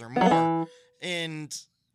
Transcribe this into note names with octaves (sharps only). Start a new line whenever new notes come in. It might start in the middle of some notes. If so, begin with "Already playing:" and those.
B3
F#3
B3
E3